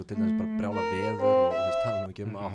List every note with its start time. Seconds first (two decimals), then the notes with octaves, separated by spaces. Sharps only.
0.13 A3
0.72 A#4
1.20 C4
1.52 E5